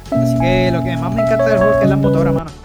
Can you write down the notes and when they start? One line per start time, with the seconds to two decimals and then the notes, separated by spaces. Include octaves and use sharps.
0.12 B2 A#3 C#4 E5
0.40 G#5
1.19 E5
1.39 C#5
1.61 C#5
1.83 C#3 G3 C#4 D#5
2.04 B4